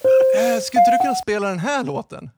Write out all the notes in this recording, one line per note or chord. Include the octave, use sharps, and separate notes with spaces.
C5
F5
F#5